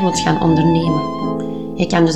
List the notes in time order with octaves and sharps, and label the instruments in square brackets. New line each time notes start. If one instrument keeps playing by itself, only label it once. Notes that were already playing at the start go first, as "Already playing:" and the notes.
Already playing: [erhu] A5
[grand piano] F2 C3 F3 B3 D4
[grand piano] F2 C3 F3 B3 D4 [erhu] A5
[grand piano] E3 A3 C4 E4 G#4 [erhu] C6
[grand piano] E3 A3 C4 E4 G#4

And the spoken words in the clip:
wilt gaan ondernemen. Je kan dus